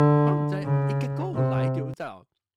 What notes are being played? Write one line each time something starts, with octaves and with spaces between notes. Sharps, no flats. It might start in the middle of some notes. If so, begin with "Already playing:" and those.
Already playing: D3
C#3
C3